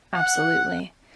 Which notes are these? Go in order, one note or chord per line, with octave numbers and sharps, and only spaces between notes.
F#5